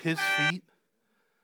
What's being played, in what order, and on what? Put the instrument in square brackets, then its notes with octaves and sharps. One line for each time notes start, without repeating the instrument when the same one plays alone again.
[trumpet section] D4 G4 D5 G5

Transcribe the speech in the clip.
his feet?